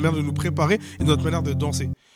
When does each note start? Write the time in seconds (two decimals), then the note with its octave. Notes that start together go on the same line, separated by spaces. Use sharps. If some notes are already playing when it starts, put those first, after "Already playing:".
Already playing: F#2 D3
1.00 F2 C3